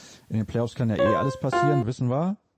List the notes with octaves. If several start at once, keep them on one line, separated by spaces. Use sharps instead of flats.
C#5
C5
F4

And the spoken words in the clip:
in den Playoffs kann ja eh alles passieren, wissen wir.